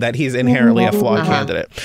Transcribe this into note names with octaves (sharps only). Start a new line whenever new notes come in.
B3
A#3
F#3
G#3
G#3
F#3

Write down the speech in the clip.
that he's inherently a flawed Uh-huh. candidate